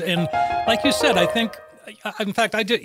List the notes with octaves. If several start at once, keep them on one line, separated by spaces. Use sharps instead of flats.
D#5 G5
F5 G#5
F5 G#5
D#5 G5
C5 D#5
A#4 D5
D5
C5 D#5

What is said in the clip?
And like you said, I think, uh, in fact, I did.